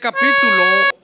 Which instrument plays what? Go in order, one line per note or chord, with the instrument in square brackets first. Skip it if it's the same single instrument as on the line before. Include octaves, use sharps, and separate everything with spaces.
[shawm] C#5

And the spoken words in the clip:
capítulo,